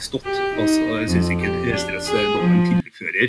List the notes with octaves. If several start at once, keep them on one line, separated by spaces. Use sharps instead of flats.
G4
D#4
F2
G4
D4
G#4
F3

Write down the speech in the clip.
stått. Altså, jeg syns ikke høyesterettsdommen tilfører